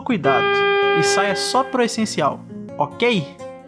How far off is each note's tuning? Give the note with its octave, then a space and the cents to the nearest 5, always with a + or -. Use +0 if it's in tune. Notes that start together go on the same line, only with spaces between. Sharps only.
G4 +35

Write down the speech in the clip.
cuidado e saia só pro essencial, ok?